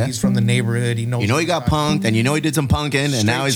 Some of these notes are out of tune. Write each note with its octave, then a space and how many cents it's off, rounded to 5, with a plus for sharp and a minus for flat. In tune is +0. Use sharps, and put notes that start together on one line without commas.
G3 -5
G3 -15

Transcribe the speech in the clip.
Yeah. he's from the neighborhood. He knows. You know he got punked, and you know he did some punking, and now he's